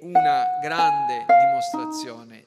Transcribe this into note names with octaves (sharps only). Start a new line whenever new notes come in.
F#5
G#5
F5
D#4